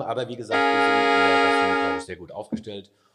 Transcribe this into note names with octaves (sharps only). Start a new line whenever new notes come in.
C#4 G#4 A#4 F5